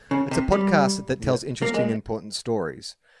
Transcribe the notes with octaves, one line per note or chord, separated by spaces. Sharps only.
C#3
C3
G3
A#3
G#3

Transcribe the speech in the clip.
It's a podcast that tells interesting, important stories.